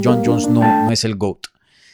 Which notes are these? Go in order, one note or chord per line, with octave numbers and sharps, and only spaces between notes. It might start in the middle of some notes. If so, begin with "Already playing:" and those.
Already playing: G3
A#3
D4
D4
A3 G5 A5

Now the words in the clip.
John Jones no, no es el GOAT.